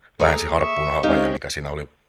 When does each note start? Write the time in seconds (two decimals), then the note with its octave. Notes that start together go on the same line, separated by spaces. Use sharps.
0.20 A#3 G#4 A4 A#5
0.59 E5 C#6
1.03 G#3 C4 C#4 D#4 G4 A#4 F5